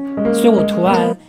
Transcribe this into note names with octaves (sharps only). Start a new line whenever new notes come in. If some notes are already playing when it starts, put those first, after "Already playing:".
Already playing: C#4
G#3
A#3
G#3
B3
A#3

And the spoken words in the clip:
所以我突然。